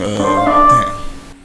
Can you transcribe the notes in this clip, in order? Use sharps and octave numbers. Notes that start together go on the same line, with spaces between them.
D4 C5
F5
D4 D5